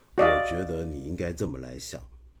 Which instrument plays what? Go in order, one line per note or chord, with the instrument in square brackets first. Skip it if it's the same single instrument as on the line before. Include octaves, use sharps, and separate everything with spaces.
[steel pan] F#4 D5 D#5 F5